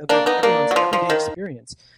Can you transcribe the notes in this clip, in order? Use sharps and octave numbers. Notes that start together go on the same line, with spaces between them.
A#3 D4
B3 D#4
A#3 D4
F#3
F3
F3
D#3